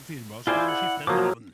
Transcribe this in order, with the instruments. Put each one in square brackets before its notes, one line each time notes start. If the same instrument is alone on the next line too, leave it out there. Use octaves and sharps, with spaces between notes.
[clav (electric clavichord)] E4 D5 G5 [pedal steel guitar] F4 G#4 C5
[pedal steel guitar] F#5
[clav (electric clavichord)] F3 F#3 A#3 [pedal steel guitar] D6 D#6